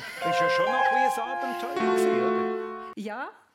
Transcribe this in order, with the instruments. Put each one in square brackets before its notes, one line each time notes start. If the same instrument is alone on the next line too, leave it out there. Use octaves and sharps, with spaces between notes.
[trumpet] C5 [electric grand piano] F5
[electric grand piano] G5 [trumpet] G#5
[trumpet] F4
[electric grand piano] A3 F#4